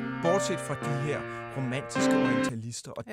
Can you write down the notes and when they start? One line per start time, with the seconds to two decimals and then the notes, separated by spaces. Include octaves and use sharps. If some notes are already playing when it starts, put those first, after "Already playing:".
Already playing: C3 A#3
0.25 D5
0.82 A#2 A#3
1.95 D3 G3 C4 C5
2.25 C5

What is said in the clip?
Bortset fra de her romantiske orientalister, og Ja.